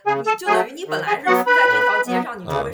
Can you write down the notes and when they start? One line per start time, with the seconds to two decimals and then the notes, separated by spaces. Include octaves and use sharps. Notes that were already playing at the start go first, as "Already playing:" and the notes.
0.06 C#3 G#4 G#5
0.26 A4 A5
0.47 F#3 A3 G#4 G#5
0.87 D#3
1.07 G#4 G#5
1.26 F#3 B3 F#4 F#5
1.47 B4 B5
1.67 A2
2.07 F#3 B3
2.47 C#3